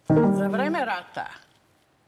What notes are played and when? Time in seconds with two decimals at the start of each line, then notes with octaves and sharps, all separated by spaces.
0.10 D#3
0.16 A#3
0.23 G3